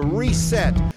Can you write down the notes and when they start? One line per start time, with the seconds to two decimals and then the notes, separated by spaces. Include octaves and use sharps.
0.02 D3
0.27 E3
0.53 E3
0.64 F3
0.76 E3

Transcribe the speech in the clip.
reset,